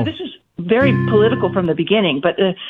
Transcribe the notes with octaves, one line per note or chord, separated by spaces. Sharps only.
G2 C3 F4